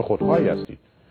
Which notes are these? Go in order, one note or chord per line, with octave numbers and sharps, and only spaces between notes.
D3 G3 D4 G4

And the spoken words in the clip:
خودخواهی هستید.